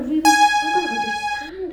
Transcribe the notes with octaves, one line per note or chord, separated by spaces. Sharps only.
G#5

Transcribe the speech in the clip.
really, I'm going to understand